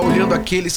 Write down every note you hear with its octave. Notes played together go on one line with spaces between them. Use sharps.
C3 A3 B3